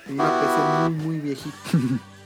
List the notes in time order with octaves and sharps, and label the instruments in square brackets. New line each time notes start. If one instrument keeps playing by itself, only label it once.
[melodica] B3 E4 F#4 G4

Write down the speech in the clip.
En una PC muy, muy viejita.